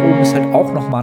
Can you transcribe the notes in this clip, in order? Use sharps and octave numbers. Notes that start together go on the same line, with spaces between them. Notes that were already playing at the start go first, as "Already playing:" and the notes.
Already playing: C#3 A#3 C#4
C#3 G#3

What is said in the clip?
oben ist halt auch nochmal